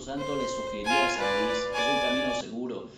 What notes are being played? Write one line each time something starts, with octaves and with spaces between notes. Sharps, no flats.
C5
F4 G#5
B4 D5
D5 G#5